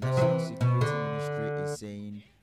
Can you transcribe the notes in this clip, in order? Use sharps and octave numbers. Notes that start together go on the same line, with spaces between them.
C3
F#3
E3
B2
D3